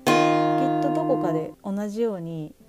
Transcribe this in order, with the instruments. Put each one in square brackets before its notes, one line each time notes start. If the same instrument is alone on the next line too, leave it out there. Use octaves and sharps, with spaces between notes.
[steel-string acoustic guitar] D#3 F4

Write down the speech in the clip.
きっとどこかで同じように